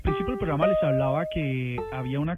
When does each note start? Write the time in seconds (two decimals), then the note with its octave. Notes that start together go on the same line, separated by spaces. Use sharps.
0.07 G4
0.62 D#5
1.78 A4